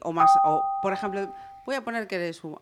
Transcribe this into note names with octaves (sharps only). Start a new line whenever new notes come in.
G5 D#6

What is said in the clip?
O más, o por ejemplo, voy a poner que eres un.